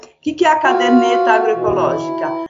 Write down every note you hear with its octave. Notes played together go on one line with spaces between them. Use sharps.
F4 F#4
B2 E3
E4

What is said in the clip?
O que é a caderneta agroecológica?